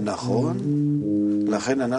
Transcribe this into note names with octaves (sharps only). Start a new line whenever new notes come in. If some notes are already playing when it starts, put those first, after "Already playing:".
B2
D3
G#2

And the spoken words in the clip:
נכון. לכן